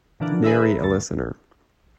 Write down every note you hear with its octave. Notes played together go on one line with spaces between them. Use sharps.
A#2 D3 E3 A#3 D4
G#4 B4 E5 A#5 B5 E6
D2 A3 A6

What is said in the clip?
Nary a listener.